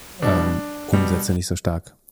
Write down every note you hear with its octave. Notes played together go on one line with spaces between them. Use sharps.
B2 G3 D4
B2 G3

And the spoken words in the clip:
ähm, Umsätze nicht so stark